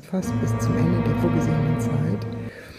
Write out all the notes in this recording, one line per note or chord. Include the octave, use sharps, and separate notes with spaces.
A#1 E2 A2 A#3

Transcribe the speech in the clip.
fast bis zum Ende der vorgesehenen Zeit,